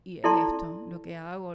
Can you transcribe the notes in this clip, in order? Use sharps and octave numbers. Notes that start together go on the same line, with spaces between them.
E4 A4 D5 A5 C6